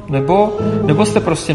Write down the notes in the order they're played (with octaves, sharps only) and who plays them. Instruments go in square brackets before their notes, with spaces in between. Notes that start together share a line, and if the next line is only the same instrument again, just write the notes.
[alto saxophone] G#4
[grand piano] A2 E3 G#3 [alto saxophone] A4
[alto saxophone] G4
G#4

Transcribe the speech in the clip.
Nebo, nebo jste prostě